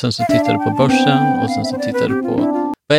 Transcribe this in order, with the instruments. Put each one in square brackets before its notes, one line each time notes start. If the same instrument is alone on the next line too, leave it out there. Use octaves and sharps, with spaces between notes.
[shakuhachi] F5
[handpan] D4 [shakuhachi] E5
[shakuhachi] F5
G5
A5
[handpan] B3
[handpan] C4 [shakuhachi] G5
[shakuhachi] F5
E5
C5
D5
B4
[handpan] C4 [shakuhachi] G4
[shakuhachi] F4
[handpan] D4 [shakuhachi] E4
[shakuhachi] F4